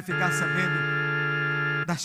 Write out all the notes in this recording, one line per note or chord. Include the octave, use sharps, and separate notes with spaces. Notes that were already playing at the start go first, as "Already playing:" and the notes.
D3 F4 G#4 A4 F6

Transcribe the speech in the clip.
ficar sabendo das